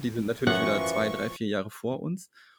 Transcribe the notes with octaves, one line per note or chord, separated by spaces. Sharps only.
F#2 E3 F3 F#5 C#6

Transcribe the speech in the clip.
Die sind natürlich wieder zwei, drei, vier Jahre vor uns.